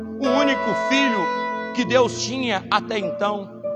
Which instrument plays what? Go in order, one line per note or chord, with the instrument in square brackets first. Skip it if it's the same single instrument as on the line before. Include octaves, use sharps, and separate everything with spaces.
[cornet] B4 [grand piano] C#5 E5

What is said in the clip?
o único filho que Deus tinha até então.